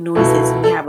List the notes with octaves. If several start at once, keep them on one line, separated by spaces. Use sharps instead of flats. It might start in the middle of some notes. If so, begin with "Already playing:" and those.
C#2 B2 F#3 E4 A4
A4